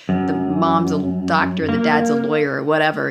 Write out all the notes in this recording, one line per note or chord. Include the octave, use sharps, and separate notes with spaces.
F#2
A#3